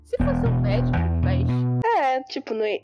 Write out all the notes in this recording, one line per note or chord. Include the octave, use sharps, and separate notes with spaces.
E1 B3
B2
E1
E2
B2
B2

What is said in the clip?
Se fosse um médico, mas. É, tipo, não é...